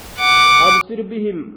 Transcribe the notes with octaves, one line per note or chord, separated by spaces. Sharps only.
F#5 D6